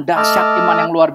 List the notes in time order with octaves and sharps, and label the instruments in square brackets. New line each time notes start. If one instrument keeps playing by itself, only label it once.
[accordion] A3 D#5 A5 D6 E6 F6